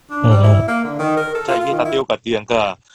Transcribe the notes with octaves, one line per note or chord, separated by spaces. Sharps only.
D4
G3
E4
A#3
D3
D#3
A#4
A4
F4
F4
D#3
E4